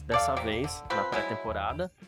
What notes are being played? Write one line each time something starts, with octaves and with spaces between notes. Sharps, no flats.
A4 D5 F5
C3 A#3
D3
F3 C4 B4
F#3 G#3 E4